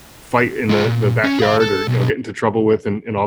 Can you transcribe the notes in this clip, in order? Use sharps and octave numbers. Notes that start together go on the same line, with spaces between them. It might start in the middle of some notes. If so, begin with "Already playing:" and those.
G#3 F4
A#2
C#4
G#4 F5
A4
B1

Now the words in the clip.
fight in the the backyard or you know get into trouble with and, and all